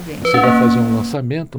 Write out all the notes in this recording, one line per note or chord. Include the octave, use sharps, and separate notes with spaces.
B4
C#4
A#3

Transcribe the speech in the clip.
venda. Você vai fazer um lançamento,